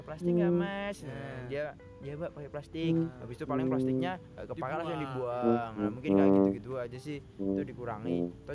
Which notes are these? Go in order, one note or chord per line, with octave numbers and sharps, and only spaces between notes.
F3
E3
C3
A#2
G#2
G2
G2
F2